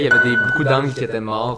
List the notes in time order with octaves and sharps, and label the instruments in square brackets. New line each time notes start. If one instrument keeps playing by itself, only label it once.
[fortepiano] F#6